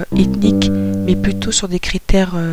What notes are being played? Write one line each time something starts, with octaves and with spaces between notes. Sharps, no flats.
C2
G2